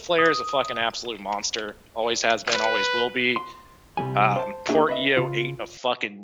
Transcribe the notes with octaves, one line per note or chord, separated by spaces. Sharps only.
D#6
B4
C6
C2 F3 G3 G#5
C5 A5
A#3 D4 G4 G#4 C#5 E5
B4 D#5 E5
C#3 F4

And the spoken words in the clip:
Flair is a fucking absolute monster. Always has been, always will be. Um, poor Io ate a fucking